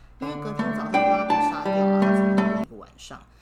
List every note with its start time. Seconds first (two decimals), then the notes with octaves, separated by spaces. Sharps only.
0.22 D3
0.59 A3
0.94 D4 G5
1.30 D4 A5
1.65 G3
2.02 A3
2.38 A3